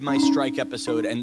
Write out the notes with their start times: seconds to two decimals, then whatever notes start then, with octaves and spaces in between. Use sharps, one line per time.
0.09 C#4
0.16 D#4
0.23 C#4
0.87 D#4